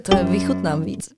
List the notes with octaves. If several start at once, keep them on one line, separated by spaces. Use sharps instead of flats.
F#2 G4